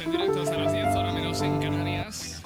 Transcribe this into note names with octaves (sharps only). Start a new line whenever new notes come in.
E4
F4
G4
D3 A4
E5
G2
E5
G1 F5
G1
D3
G2